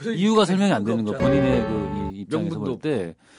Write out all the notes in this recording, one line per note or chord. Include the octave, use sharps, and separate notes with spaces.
B1 F#3 A#3 G4 C#5
D2 A4